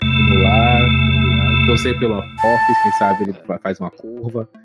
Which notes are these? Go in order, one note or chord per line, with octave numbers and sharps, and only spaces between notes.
E2 C3 A3
A5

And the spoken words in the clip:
Vamos lá, vamos lá. Torcer pelo Apophis, quem sabe ele fa- faz uma curva.